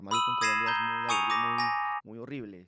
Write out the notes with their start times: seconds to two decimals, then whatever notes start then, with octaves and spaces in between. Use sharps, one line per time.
0.11 B5 D#6 E6 D#7 F#7
0.41 D#6 G#6 A#6 C7 D#7 E7
0.66 A#5 G6 G7
1.09 G#5 C#6 D#6 C#7 D#7 F7
1.30 D6 A#6
1.58 G#5 A#6